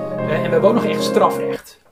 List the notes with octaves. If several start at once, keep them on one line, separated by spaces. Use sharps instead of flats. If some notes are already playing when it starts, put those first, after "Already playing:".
Already playing: C3 F3 G#3 D#4 C#5 D#5
C#5
C3 C5
C5
F3 G#3 D#4 A#4
C5
C#3 C#5
C5
A#4
C5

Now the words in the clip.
Uh, en we hebben ook nog echt strafrecht.